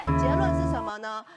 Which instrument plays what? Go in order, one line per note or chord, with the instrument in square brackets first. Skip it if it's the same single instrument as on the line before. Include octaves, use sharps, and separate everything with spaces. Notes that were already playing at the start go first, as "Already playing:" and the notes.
[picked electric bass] D#2 C#3 [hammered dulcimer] E4